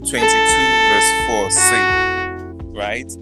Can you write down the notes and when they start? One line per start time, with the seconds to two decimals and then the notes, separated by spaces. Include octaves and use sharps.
0.19 A4
1.57 F#4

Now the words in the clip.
22 verse 4 say? Right?